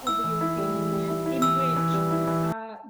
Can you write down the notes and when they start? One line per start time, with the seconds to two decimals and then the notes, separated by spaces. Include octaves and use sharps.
0.07 E4 E6
0.24 E3
0.41 E4
0.58 G3
0.75 E3
0.92 G3
1.08 E4
1.26 E4
1.42 E3 E6
1.59 E3
1.76 E3
1.93 G3
2.11 E4
2.27 E3